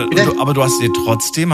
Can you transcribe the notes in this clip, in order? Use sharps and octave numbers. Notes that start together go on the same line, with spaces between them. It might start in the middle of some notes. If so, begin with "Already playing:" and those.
Already playing: C#4 F4
C#4 F4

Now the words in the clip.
und Bitte? du, aber du hast dir trotzdem